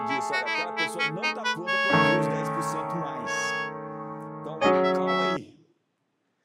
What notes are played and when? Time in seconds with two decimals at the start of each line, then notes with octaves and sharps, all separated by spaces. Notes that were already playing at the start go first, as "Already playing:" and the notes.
Already playing: A3 G#4
0.09 E4
0.33 F#4
0.46 E4
0.55 D#4
0.77 E4
0.99 C#4
1.23 D#4
1.44 B4
1.67 C#5
1.90 D#3 A3 C#4
3.26 C#5
4.61 F#3 C#4 G#4 C#5 D#5
4.83 E5
5.07 E5